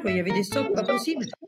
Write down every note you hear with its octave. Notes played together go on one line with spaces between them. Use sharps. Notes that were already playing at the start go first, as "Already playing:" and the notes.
G2 E5
D#3 G3 A#3 A#4
A2 A4
F#3 A#3
G4